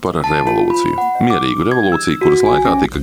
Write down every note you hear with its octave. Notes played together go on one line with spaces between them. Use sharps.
A5
F4
B5
F#5
D6
G#6
E6
F#4
G#5
C#4